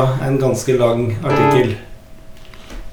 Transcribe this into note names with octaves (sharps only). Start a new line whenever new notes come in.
C#3 D4 E4 G#4 A4